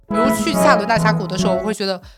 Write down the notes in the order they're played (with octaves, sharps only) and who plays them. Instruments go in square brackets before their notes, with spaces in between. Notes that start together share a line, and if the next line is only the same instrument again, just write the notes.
[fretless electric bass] G#3 [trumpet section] E4 G#4 B4 E5
[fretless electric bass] A3
G#3
[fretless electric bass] F#3 [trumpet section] C#4 E4 G#4 D#5
[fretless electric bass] E3 [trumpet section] G#3 B3 E4 A4
[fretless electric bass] F#3 [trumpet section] C#4 F#4 C#5 E5